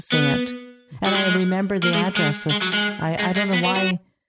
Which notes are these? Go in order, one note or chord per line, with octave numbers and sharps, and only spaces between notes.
B3
F#3
G#3
A#3
G#3
G#3
G#3
F#3
G#3
G#3
G#3
B3
B3
F#4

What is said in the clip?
see it. And I remember the addresses. I, I don't know why